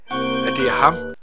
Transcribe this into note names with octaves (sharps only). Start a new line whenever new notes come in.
C2 A#3 C4 F#5 C#6 G6 D7
D#2 B4 F#6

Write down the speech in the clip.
at det er ham,